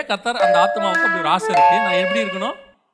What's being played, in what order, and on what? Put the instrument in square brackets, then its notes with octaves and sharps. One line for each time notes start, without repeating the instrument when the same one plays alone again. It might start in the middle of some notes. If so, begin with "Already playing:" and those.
[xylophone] D5 F5 [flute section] G#6
[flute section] E4
[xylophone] G#6
[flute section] A4
[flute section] C#5 [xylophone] F5 A5